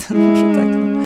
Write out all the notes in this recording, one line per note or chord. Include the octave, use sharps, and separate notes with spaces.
G#3 E4
C#4